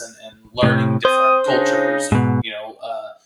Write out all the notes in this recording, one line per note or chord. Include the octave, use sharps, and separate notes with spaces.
A2 C3
C4 C5 D#6
C#3 D4 D#4
G#2 B2